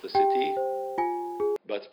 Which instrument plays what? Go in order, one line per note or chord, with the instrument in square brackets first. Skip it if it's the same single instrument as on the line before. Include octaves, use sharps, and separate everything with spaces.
[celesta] G4 G5
C5
F4 G#5
G#4